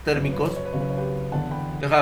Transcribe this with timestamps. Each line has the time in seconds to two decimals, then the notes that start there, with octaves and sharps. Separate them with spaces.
0.15 F#1 F#2 C#3 B4
0.24 C#5
0.32 B4
0.40 C#5
0.49 B4
0.56 C#5
0.65 B4
0.73 F#1 F#2 C#3 C#5
0.81 B4
0.90 C#5
0.97 G4 B4
1.32 E1 E2 D3 F#5 A5
1.51 G5 B5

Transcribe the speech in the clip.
térmicos. Deja